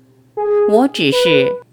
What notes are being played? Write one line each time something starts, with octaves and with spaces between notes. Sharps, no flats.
G#4
B4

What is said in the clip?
我只是